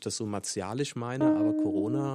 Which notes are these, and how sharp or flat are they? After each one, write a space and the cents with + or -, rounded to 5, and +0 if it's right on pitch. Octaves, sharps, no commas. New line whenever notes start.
D#4 -15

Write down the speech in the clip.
das so martialisch meine, aber Corona